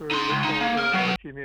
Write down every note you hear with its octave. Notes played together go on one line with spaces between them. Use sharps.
D#4 C6
C#2
D#4
A#3
A#4
F#3 B3